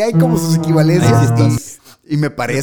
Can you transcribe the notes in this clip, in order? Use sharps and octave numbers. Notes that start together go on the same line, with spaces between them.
E3
D#3
A#2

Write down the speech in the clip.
hay como sus equivalencias. Ahí sí estás. y, y me parece.